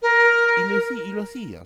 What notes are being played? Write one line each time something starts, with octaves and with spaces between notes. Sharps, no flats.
A#4